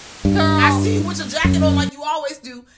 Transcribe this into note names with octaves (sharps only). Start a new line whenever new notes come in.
G2
F#2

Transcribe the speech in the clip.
Girl, I see you with your jacket on like you always do.